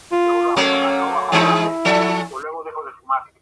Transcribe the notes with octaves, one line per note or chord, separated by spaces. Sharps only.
F4
F#3 A3 A#3 C#4
E3 G#3 D#4 E4
F3 A4 E5